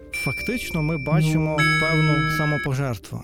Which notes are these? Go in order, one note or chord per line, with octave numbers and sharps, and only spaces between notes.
D7
D#3
E6 G#6 C#7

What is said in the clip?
Фактично, ми бачимо певну самопожертву.